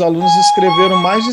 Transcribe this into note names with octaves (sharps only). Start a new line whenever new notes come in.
G#5
C#6